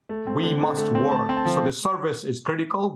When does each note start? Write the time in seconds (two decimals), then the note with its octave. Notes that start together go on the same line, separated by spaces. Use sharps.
0.09 A3
0.27 C4
0.43 D3
0.61 D3
0.77 A3
0.95 C4
1.11 A3 A5
1.29 C4
1.37 A5
1.45 F3